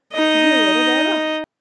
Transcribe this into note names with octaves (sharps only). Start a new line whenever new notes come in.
D#4 D#5